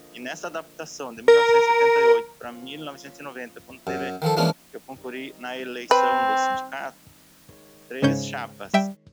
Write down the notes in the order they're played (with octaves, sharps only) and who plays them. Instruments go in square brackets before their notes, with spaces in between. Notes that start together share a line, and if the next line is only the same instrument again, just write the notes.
[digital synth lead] A#4
[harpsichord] F#2
D#3 F3 A4
E3 F3 G#3 A#3 C#4 D4
[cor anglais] C4 [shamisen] B4
[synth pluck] G#2 C#3 C#4 G6
G3 E5 G5